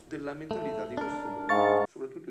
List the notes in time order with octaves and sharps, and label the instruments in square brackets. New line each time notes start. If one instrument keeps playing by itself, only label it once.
[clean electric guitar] A3
D4 A#4
[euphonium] G#2 [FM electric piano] F5 C#6 A6